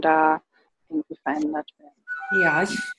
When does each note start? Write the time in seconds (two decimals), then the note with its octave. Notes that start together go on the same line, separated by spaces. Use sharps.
2.08 F#6
2.14 E6
2.21 G5
2.28 F#6